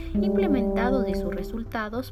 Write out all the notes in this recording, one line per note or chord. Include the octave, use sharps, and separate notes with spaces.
G3 G#3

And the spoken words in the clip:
implementados y sus resultados